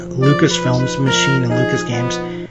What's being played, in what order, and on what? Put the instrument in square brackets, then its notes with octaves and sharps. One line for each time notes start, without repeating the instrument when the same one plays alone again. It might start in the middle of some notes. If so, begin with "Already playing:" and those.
Already playing: [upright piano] F3
[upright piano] F3 [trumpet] D5
[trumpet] B4
[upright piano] D#4
[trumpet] B4
[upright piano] F3 [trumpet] A#4
[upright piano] D#4 [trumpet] G#4
[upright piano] F3 [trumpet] B3